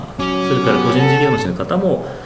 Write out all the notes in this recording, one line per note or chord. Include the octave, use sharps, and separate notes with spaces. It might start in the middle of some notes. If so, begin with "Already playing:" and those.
F#3 C#4 D6
B3 G4
A4 F#5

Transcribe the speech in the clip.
それから個人事業主の方も